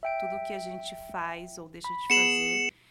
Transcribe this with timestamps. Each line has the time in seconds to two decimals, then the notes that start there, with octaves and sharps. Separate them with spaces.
0.03 E5 G5 D7
1.84 B5
2.10 B3 G#4 C7 C#7 E7 F#7